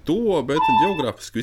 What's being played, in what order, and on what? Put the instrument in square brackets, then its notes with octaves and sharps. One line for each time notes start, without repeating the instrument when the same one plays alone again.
[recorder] B5
A5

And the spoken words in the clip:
to, bet geogrāfiski